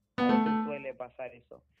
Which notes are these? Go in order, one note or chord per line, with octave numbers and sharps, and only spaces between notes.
B3
A3
A3